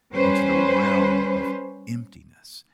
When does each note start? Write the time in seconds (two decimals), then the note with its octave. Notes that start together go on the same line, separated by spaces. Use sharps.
0.13 G3 C#4 B4 C5